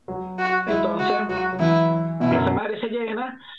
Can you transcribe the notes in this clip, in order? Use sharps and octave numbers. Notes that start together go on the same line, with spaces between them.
F#3
F#4
G#3 E4
F#4
F#3 F#4
F#3
E3 E4
B2 E4
F#2